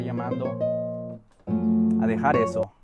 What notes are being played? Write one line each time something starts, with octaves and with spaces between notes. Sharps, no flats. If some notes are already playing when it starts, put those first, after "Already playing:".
Already playing: A#2 F3 A#3
C#5
C5
C#5
D#5
F#2 F3 A3
C#5